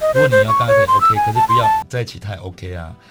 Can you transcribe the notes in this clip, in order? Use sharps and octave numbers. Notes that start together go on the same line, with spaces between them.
D#5
C5
C5
C#6
C#5
C6
E6
G#5
A5
C6
A5